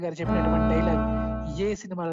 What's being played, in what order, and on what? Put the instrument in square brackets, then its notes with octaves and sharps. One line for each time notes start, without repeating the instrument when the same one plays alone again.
[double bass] B1 A3